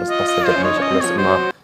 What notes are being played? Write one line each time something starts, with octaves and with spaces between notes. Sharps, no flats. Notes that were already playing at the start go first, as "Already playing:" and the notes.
Already playing: F4
D#5
D#5
C5
C#4
D#4 C#5
C#4 D#5
C4
F3 C#5
F#3 C5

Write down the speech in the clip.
Das passiert ja auch nicht alles immer,